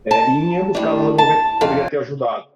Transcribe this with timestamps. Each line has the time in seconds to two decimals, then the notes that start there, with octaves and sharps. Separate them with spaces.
0.11 A5
0.75 A2 G3 D4
1.18 A5
1.61 F2 C3 F5